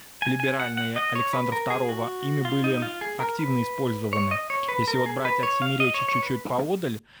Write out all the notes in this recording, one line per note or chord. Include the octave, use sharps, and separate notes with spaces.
G#5
G#5
F#5
F#5
D#5
C#5
B4
A#4
G#4
F#4
F4
D#4
F4
G#4
A#4
B4
C#5
D#5
C#5
B4
A#4
G#4
B4
C#5
F5
D#5
C#5
C#5
B4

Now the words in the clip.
либеральные Александра II, ими были активно использованы. Если вот брать от Семиречи чуть-чуть поодаль,